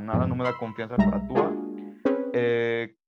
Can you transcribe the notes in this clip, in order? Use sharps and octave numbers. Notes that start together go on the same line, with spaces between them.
F2 G#2 B2 F3
B5 C6 E6
B1 G3 G#3 E5 A#5
G#3 A#3 D4 F4 F#4 G#4
C4 C#4 G#4 B4